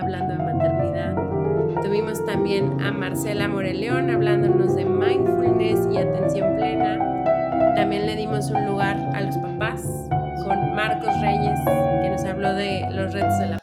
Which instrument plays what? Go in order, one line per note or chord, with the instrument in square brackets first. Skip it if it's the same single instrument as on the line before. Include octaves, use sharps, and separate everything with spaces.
[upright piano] F#1 F#5
F#5
D#3
F5
F#1
E5
F#1 D5
F#2
A#4
D#3 G4
G#4
F3 A4
A#4
F3
A4
F3
A4
E2 G4
C#3
C#3
E2
E2
E2
C#3 F4
F4
C#3
F4
E2
F#4
G#2 G4
F#4
G#2
G4
F#4
A#1
F4
A#1 F#4
A#1 G4
D#3 C#5
C2 D5
E5
C2
F#5
C2
F#5
C3 G5
E3 E5
C2 F5
E5
F5
E3 F#5
E2
C#3
C#3 G5
E2 G5
C#3
F3
D2
D2
D2 F#5
F3
G5
D3
E3 F#5
G5
D#2
G5
C#3
F#5
D#2 C#5
E3
E3
E3 F#5
G1
F#5
E3
G2 F5